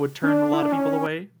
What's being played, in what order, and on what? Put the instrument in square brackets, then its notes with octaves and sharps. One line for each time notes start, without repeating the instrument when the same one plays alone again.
[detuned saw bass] C#4
D4
E4
D4
C#4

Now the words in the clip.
would turn a lot of people away.